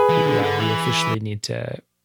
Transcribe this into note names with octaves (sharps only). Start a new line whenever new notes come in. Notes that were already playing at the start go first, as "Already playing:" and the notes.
Already playing: G#4 B4
E3
D3
D3
E3